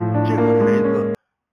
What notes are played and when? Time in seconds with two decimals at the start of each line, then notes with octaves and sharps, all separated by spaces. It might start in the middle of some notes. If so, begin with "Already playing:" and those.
Already playing: A2 F3
0.14 D4
0.38 A#3
0.61 G#3
0.84 C#4